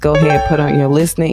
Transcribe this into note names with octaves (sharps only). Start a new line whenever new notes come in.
C#5
A4
G5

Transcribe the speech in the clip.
go ahead, put on your listening